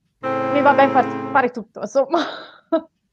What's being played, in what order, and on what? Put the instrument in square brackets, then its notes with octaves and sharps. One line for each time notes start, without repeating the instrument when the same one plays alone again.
[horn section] A2 C#3 C4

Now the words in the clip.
Mi va bene far, fare tutto, insomma.